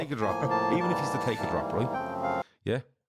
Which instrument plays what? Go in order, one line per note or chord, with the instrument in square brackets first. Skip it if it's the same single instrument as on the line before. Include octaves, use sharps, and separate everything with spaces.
[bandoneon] A2 F3 A#3 G#5
A5
G#2 E3 G3 A#3 A5
G#2 E3 G3 A#3
F#2 C#3 F3 A3 C4 G5
F5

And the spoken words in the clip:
take a drop. even if he's to take a drop, right? Yeah?